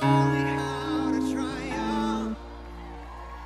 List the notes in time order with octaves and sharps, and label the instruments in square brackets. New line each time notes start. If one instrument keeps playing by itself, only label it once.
[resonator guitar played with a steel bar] C#3 [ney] D#4
[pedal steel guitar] C4
A3 E4 A5